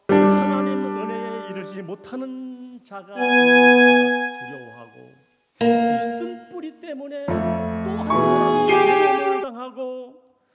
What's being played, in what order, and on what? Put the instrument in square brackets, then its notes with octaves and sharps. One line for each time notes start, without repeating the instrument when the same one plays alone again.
[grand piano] G3 D4
[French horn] B3 [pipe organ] G#5
[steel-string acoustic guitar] A#3
[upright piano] F2 A3
[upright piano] B2 E3 C#6 [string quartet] G#4
[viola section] G4 [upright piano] C7 D#7 G7